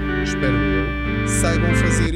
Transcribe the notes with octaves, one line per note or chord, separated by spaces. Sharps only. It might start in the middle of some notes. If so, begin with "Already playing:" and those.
Already playing: D3 G3
F#4
D4
A2 G3
C4
B3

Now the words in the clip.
espero eu, saibam fazer